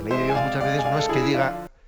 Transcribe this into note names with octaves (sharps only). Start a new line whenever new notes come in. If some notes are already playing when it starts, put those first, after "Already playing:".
Already playing: E3
G#3 C5 E5
G#5
C3 D5 F5
G#3 D5 F5
G#5
D3 D5 F5
A4
D3 E4 G#4
E4
F3 D4 F4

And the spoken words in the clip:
ley de Dios muchas veces no es que diga